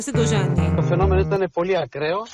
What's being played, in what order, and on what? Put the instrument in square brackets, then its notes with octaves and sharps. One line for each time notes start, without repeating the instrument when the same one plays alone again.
[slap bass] F2 D3
C3
F2 D#3
C3
D#2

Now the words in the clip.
στην Κοζάνη. Το φαινόμενο ήταν πολύ ακραίο.